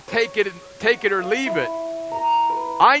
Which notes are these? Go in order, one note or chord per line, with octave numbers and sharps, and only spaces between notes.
C#5
F#5
F5
E4
A#5
B4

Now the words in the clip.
take it, and, take it or leave it. I